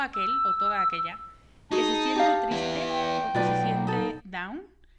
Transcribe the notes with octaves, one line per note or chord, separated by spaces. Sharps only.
E6
D#4 F#4 G#4 A5
G4 F5
B3 E4
G5
B1 F4 B4 D5
D#4 A4